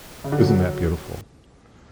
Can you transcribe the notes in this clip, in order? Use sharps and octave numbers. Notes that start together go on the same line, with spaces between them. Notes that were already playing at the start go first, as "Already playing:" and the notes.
C#3
D3
F#3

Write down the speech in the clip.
Isn't that beautiful?